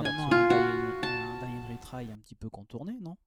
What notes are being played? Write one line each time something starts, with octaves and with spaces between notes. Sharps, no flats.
G#5
F4
F#4
A5